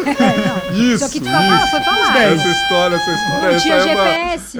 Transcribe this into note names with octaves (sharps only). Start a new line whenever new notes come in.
C#5
G5
G5
G5
G#5
G5